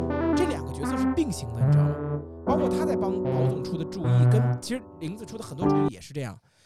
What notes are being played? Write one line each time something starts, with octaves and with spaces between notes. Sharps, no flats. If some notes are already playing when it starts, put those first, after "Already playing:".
Already playing: E2 C3 E3 B3
D4
E4
D4
B3
C4
C3
D3
G2 F#3 B3 F#4
C3
B2
G2 D3 G3 D4 G4